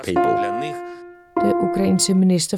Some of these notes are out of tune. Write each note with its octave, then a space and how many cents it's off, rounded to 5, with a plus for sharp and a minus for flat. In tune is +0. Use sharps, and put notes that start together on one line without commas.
F4 +10
F4 -10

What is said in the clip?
people. De Oekraïense minister